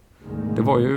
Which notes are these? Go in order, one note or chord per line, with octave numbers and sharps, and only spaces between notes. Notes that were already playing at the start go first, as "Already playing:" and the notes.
G#1 D2 G#2 B2 D#3 G#3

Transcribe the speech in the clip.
Det var ju...